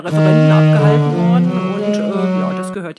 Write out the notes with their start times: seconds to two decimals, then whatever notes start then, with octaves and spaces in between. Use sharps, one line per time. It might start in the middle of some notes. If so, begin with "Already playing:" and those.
0.11 D#3
0.79 D3
1.13 F3
1.47 F#3
1.82 G#3
2.16 F#3